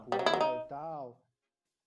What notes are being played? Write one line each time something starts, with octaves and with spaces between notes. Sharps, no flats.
G3
F#3
E4
F#3
D#4